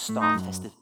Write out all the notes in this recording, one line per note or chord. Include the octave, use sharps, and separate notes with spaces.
A2 A3
D#4
F#2 F#3